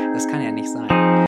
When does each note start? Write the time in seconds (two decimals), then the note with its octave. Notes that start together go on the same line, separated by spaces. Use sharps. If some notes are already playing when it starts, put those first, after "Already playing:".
Already playing: C4 D#4 G#4
0.90 F3 C4 D#4 G#4